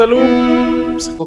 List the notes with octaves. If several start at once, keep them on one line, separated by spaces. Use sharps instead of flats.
B3 E4